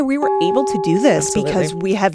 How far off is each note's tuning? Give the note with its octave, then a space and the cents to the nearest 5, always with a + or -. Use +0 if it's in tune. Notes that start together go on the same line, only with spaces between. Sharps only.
G4 +0 G#5 +20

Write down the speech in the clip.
we were able to do this Absolutely. because we have